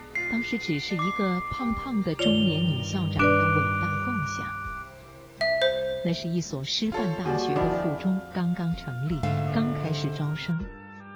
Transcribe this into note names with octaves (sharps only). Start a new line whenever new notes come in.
C7
D6 C7
G2 D#3 F4 C#5 D5 F7 G7
D4 B4 D5 D6 F#6 D7
E5
C5
F4 A4 C#5
D#2 G3 F#4 G#4 D5
D#3 F3 D4 E4
G#2 D3 A3 F5